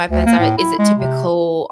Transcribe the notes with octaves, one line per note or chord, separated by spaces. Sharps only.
D2
A#3
A2
E4
G#3
C3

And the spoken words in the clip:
opens, are is it typical